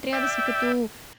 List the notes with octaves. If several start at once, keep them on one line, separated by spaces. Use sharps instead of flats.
D5 E5 G5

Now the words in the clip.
трябва да си като